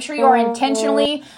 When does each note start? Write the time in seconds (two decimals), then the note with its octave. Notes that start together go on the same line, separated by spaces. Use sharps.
0.18 A#3
0.66 A3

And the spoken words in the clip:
sure you are intentionally